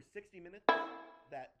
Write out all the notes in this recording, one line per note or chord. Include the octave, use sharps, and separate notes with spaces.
E4